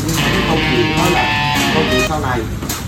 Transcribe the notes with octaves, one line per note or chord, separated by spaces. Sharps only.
A#2 D3
D#3
F#5 A5
C#4 F4
G3 A#3
D#5